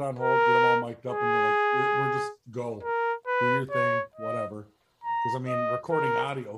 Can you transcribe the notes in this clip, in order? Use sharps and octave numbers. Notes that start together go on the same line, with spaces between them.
A#4
G#4
A#4
B4
C#5
D#5
A#5
D#5
A#4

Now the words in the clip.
on hold, get them all mic'd up, and they're like, "Eh, "We're just go, do your thing, whatever." Because I mean, recording audio,